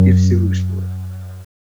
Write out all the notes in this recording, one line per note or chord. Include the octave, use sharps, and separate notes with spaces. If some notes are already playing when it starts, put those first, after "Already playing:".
Already playing: F#2